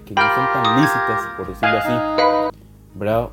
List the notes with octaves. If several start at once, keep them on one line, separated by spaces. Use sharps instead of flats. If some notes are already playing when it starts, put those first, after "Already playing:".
F4 G4 A#4 G5 B5 F6
D6 D#6
G#6
D#5 F5 G#5 F#6
D#4
B4 D#5 F5 B5